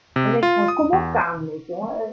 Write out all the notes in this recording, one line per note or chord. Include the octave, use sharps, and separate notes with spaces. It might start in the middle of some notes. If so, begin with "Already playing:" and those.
C3
F4
D#6
E2